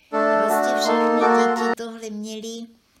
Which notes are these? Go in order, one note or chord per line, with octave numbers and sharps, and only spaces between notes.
A3 D4 A4
A3 D4 F#4
A#3 D#4 A4 C6
A#3 F#4 A4 D6
C6
A#3 F#4 A4 A#5